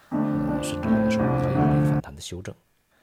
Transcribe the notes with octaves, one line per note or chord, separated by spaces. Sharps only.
F2 D3 A3 D4
F2 F3 D4
A2 A3 C4
C2 C3 F3 D4
D2 D3 F3 A3 D4